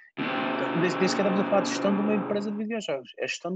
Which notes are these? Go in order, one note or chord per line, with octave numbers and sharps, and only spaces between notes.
D#2 C3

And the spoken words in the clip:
E, nem sequer estamos a falar de gestão de uma empresa de videojogos, é a gestão